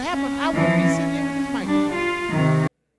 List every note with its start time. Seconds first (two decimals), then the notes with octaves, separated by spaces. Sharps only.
0.13 C#4
0.54 E3 F3
0.85 C#4
1.63 G3 D4
1.94 F4
2.30 C3 D#3